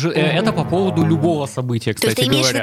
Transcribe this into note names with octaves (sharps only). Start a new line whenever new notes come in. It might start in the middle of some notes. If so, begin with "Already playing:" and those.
F3
D#3
A3
B2
G#2